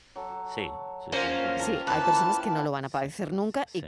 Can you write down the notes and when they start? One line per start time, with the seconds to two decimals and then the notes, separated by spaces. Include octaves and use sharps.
0.16 F#3 A4
1.12 A#3 C#4 F4 C5
1.59 G4 A#4 A5
1.87 E3 A#3 B4 A5
2.01 E3